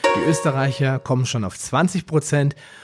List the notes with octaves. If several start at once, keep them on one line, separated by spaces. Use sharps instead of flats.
F#4 A#4 C#5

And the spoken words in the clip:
Die Österreicher kommen schon auf 20 Prozent